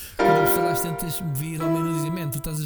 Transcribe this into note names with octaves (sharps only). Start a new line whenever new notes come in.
G3 F4 A#4 F6
E4